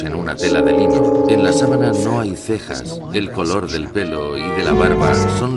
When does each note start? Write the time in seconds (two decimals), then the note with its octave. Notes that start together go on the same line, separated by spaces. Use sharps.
0.40 C#4 D4 G#4 A4 C5
3.98 D#5
4.34 G4 A#4
4.67 A1 G#2 A3 F4 F#4
5.01 G2 D#3 F#3 A4 F5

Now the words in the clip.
en una tela de lino. En la sábana no hay cejas. El color del pelo y de la barba son